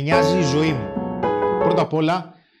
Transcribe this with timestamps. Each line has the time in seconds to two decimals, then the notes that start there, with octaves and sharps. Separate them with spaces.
0.11 F2 A4 C#5
0.40 F3
0.68 C#2
0.96 B2 F#3
1.23 G#2 G#4 B4
1.42 G#4 B4
1.51 F#3
1.61 A4 C#5